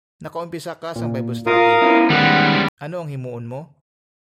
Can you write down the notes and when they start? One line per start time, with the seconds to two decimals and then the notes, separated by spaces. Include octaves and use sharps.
0.96 A#2
1.47 F4 A#4 F5 D#6
1.82 B3 C#4 E4
2.10 D#3 G3 G#3 F#5